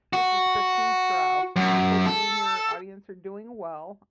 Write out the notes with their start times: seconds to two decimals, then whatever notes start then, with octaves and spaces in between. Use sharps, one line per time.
0.13 F#4
1.56 F#2
2.06 A4